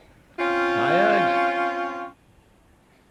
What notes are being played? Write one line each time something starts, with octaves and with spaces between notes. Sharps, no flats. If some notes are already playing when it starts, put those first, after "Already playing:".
C4 C#4 F4